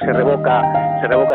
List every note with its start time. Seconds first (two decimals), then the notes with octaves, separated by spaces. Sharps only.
0.01 D#3 G3 A#3 D#4 F5
0.14 D#5
0.26 D#5
0.50 A#5
0.63 G5
0.74 F5
1.12 D#5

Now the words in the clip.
se revoca, se revoca